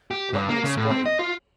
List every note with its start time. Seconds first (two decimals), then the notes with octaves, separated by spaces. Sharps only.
0.11 G4
0.33 G2
0.49 A#3
0.64 C#3
0.77 A2
0.91 C4
1.06 D#5
1.19 F4